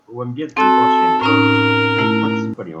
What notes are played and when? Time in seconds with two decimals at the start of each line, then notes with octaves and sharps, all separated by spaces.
0.57 C4 F#4 A4
1.21 A2 C#4 D#4 A#4
1.99 A3 E4